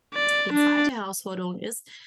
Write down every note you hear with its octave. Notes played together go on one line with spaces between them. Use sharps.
D5
D4 D5